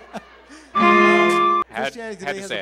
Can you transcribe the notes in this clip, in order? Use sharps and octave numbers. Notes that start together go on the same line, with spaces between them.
G#3 F4 D6